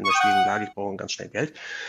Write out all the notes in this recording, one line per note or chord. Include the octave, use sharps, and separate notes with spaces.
C#6
D#6
G5
F#5